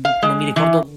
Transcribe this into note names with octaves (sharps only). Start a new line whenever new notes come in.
F5
G#3
E3